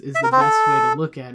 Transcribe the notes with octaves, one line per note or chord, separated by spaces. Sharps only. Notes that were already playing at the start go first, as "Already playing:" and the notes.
E5
A#4
C4
A4